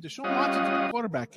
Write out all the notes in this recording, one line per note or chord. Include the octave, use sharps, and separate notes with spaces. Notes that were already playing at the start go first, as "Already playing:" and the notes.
G3 C#4 F4 D#5 F#5 D#6